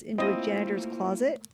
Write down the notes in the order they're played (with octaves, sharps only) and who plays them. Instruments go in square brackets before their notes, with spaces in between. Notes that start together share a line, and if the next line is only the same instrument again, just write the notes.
[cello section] A3 A#3 [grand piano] C4 [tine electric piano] E4 F4 [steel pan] D#5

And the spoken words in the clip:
into a janitor's closet.